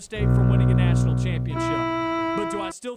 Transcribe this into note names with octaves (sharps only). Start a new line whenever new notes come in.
B1
E4